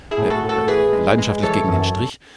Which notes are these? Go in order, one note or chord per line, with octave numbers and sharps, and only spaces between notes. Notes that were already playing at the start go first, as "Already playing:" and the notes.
E4 G#4
A2
F#4 A4
A2
F#4 A4
E3 G#4 B4
G#3
G#3
E3 A4 C#5
F#2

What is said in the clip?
äh, leidenschaftlich gegen den Strich.